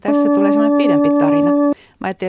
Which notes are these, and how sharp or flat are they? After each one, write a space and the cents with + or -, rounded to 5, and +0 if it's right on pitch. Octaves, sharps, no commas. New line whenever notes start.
D4 -30